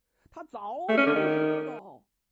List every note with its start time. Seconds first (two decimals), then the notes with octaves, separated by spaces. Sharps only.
0.88 A3
0.97 C#4
1.06 D3
1.15 D#3